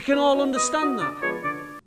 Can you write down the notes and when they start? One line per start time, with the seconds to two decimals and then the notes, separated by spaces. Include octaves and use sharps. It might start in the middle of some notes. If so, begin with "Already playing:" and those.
0.13 B3
0.35 D#4 F#4
0.56 B3 D#5
0.79 D#4 D#5
0.82 F#4
1.00 D3 D5
1.22 F3 G#3 B3 C#5
1.44 D3 D5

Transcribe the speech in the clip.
can all understand that.